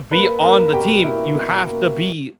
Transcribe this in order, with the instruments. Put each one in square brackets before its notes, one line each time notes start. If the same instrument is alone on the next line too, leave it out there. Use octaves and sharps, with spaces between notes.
[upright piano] A#3 B4 B5
A#3 A#4 A#5
B2 G4 G5
A#3 E4 E5
B2
A#3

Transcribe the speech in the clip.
be on the team, you have to be